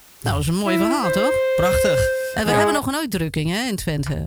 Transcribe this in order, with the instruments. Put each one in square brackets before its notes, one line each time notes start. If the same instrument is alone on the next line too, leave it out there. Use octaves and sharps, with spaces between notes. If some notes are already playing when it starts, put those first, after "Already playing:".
[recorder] E4
C5
[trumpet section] G#3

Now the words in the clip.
Nou, dat is een mooi verhaal, toch? Prachtig. En we Ja. hebben nog een uitdrukking hè, in Twente.